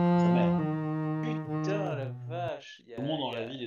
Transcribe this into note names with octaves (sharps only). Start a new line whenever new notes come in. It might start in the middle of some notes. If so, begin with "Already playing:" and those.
Already playing: F3
D#3
D#3
B2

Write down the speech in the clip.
sa mère. Putain, la vache il y a- Tout le monde dans il y a- la ville